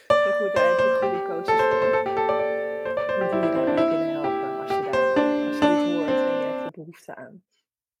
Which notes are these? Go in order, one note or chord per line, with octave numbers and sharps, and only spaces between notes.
D5
C5
C5
G4
A4
C5
C5
C5
A4
G4
A4
D5
D5
C5
D5
C5
G4
E4
E4
C4
D4
E4
G4
G4
C5
D4
D4
C4